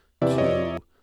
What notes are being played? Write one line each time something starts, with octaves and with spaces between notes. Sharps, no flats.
E2 C3 E3 D5 E5
C#5 D#5